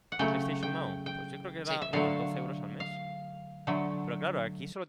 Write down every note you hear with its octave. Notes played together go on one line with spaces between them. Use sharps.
F#5
C#3 F#3 A3 G5
G5
G5
E5
D3 F#3 A3 F5
F5
D3 F#3 A3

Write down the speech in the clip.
PlayStation Now, pues yo creo que era unos 12 euros al mes. Pero claro, aquí solo